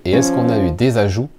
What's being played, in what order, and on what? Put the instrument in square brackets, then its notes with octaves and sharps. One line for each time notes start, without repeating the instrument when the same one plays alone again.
[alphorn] F3 [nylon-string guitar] C#4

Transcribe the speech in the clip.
Et est-ce qu'on a eu des ajouts?